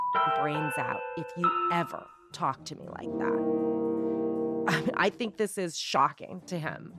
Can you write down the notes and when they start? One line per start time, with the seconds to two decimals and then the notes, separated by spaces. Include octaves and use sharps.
0.15 A#4 E5 G5 C6 E6
0.55 B4 C5 A5
1.44 F4 A#5 D#6 E6
3.02 G2 C3 D#3 A#3 D#4 E4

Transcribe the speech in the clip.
brains out if you ever talk to me like that. I think this is shocking to him.